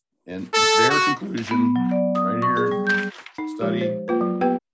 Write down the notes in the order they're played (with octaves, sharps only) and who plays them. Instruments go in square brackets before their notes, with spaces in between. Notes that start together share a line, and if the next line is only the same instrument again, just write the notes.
[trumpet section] A4
F#4
[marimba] B3
F#3
D5
D#6
C#6
G#4
G3
G6
[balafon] D#4
F3 G#3 G4
C5
A#3 F4 B4
F#3
B3 G4 B4 G5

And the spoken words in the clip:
And their conclusion, right here, study